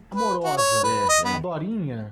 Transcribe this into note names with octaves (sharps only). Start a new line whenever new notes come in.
B4
F#4
C#5
B4
D#5
B3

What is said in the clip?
amorosa. É, é. A Dorinha.